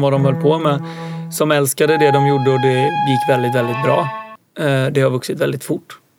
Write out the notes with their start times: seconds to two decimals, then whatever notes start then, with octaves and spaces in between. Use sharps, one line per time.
0.16 E3
1.86 G#5
3.56 A3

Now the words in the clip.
vad de höll på med. Som älskade det de gjorde och det gick väldigt, väldigt bra. Eh, det har vuxit väldigt fort.